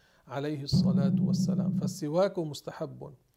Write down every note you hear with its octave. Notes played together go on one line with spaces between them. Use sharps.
C3 E3 F#3 G3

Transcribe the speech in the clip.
عليه الصلاة والسلام. فالسواك مستحب